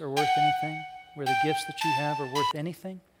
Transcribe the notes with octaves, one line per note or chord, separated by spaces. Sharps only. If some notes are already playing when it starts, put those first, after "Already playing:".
G5
F#5
G5
A5
B5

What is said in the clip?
are worth anything? Where the gifts that you have are worth anything